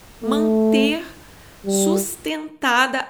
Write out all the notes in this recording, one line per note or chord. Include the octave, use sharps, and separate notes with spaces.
A3
G3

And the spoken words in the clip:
manter sustentada